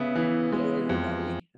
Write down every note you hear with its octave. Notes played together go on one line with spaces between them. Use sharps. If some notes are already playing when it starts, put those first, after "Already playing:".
Already playing: C#3 B3 E5
E3
G#3
F2